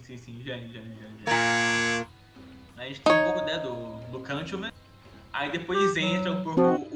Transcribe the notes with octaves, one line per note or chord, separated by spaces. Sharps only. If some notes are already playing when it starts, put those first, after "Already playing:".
A#2 A#3 C4 D4 C#5
D#4 C#5
G4
F#3
F3 C4 F#4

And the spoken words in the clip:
sim, sim, gênio, gênio, gênio, gênio. A gente tem um pouco né, do, do Kanchome. Aí depois entra o, o,